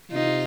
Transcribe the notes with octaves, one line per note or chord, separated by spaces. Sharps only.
C3 D#4 F4